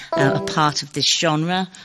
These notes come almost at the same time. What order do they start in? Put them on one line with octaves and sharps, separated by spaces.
E4 E3 G3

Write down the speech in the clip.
uh, a part of this genre,